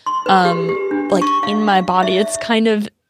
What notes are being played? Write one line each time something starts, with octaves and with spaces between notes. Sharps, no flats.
C6
B4
G4
G4
D4
C#6
F5
E5